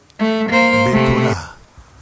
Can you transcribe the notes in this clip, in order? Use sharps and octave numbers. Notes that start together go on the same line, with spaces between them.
A3
A#3 C5
C3 A3